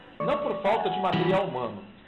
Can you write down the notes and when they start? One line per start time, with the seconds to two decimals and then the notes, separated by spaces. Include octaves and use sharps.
0.20 A3 D5 C#6
0.65 F#5 G#5
1.13 E3 G3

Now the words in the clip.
não por falta de material humano,